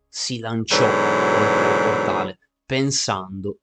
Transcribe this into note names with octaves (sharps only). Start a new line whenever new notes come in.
G#2 B2 D3 E3 F#3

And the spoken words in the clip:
si lanciò oltre il portale, pensando